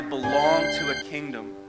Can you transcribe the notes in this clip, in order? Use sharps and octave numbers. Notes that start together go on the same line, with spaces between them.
D2 B4 C5 D5 G#5 G6 C7